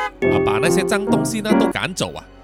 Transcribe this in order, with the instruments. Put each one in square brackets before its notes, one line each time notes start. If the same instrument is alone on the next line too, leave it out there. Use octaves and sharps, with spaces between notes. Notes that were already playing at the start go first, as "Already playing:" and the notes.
[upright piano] F2 C3 F3 C4 D#4 [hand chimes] G4
[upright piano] F3 C4 F4
C3 D#3 A#3
[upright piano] G3 A#3 C#4 [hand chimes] F4